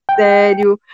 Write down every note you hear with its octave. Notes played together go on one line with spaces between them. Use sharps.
G5